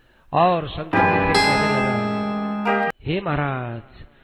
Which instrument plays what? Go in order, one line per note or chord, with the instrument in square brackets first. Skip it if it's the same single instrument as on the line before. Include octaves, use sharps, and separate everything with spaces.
[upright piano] A1 F#2 [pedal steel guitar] D4 B4 [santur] G4 G#5
[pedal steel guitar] G#3 A5 [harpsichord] G#4
[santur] A#3 G4 D#5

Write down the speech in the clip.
और शंकर जी से कहने लगा, हे महाराज,